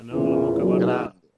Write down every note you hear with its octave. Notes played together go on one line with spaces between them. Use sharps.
E2 A#2 C#3 E3
B1